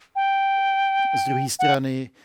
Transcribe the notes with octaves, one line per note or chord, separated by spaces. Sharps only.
G5
F#5